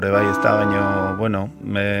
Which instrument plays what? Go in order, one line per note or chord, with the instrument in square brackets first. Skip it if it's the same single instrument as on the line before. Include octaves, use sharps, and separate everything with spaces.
[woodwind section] E3 C#4 D#4 B4 D6